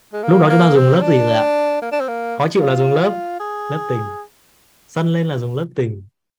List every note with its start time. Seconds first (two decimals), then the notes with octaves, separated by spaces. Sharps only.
0.13 G#3
0.23 A#3
0.50 A#3
0.76 C4
1.02 D4
1.82 A#3
1.91 D4
2.00 C4
2.08 A#3
2.60 F4
3.40 G#4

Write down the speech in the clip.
Lúc đó chúng ta dùng lớp gì rồi ạ? Khó chịu là dùng lớp? Lớp tình. Sân lên là dùng lớp tình